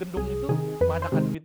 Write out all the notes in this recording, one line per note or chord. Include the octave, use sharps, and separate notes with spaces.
C2 G#4
C3 D#3 G#4
F2 B4
C5
C3 D#3 G#3